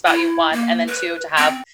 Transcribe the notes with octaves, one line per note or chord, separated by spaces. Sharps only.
E4
A#3
B4
C4